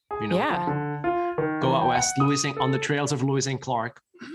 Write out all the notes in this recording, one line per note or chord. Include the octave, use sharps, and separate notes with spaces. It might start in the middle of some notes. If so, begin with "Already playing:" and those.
G#4
G#4
F3
D3
F4
D#3
E3
G5
F#5
D#6
A4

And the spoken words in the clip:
you know. Yeah. Go out west, Lewis and, on the trails of Lewis and Clark,